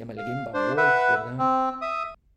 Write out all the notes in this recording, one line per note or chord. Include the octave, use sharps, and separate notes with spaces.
F5
D4 C5
B4 E5 F#5
C4
E5 D#6